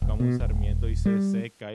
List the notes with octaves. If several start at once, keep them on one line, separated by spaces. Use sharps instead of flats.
E1
B2
D#1
G3